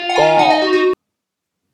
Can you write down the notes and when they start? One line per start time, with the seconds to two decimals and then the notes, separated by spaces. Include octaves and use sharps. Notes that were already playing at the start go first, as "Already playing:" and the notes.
Already playing: F4
0.09 F#5
0.16 G#5
0.38 D#4 F#5
0.50 D#5
0.62 F#4
0.73 F#4